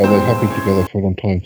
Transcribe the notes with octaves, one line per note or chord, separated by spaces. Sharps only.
G2 E3 G#3 B3 C4 C5
C#4 C#5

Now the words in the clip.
Are they have been together for a long time?